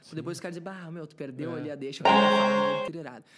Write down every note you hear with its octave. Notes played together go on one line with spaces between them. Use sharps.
G#3 C5 C#5 G5 A#5